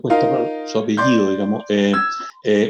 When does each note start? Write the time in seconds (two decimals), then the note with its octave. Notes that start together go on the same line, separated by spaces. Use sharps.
0.10 D#4 F4 A#4 F5
0.97 D5 C6 G6
1.93 E6 G#6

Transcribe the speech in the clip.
cuesta su apellido, digamos, eh, eh,